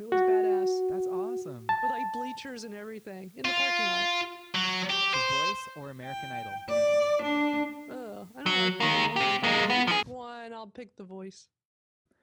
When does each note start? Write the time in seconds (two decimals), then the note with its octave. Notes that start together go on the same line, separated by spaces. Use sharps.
0.12 F#4
1.69 A5
3.45 F4
4.55 F#3
4.90 G4
5.14 C5
6.04 G5
6.69 D5
7.22 D4
8.46 F#3
8.80 D#3 A#3
9.16 C4 G4
9.44 G#3 A#3
9.70 B3
9.87 F3 G#4